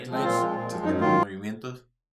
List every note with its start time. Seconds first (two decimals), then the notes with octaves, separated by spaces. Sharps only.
0.09 F3 G#3 C4
0.24 A#2 F4
0.40 F3 G#3
0.54 A#2
0.71 F3 G#3
0.85 F#2 D#4
1.01 D#3 F#3 F4